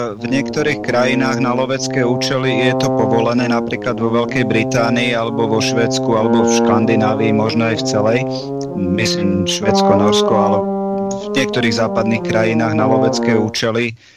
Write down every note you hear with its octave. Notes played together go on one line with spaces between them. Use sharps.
A#2
G#2
A#2
C3
C3
A#2
G#2
A#2
C3
C#3
C3
A#2
C3
C#3
D#3
C3
C3
C#3
F3
G3
G#3
G3
G3
G#3
A#3
G3
F3
D#3
C3
A#2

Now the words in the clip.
v niektorých krajinách na lovecké účely je to povolené, napríklad vo Veľkej Británii, alebo vo Švedsku, alebo v Škandinávii, možno aj v celej. Myslím Švedsko, Norsko, ale v niektorých západných krajinách na lovecké účely